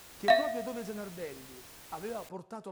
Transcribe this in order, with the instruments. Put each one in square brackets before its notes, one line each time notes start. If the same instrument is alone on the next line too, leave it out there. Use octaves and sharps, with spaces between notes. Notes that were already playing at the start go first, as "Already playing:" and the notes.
[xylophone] E5 F5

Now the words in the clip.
che proprio dove Zanardelli aveva portato